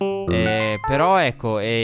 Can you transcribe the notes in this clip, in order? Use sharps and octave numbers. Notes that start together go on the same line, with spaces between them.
G3
F2
F#5
C6
A4